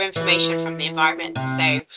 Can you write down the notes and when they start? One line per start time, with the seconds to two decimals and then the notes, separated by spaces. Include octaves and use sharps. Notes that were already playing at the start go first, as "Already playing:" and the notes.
0.16 E3
1.35 C3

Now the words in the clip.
information from the environment. So